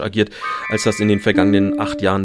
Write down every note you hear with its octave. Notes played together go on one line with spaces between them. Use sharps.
C6 D6 D#6 G6 C#7
A6 B6 C#7 D7
D4 D5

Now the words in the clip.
agiert, als das in den vergangenen acht Jahren